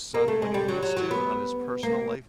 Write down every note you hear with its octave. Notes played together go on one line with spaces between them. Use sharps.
A#3
A3
G#3
G3
F#3
F#3
F#3
B3
A#3